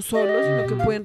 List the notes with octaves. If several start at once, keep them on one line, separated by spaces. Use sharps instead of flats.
G4 D#5
D5
D#5
F5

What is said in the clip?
solo, sino que pueden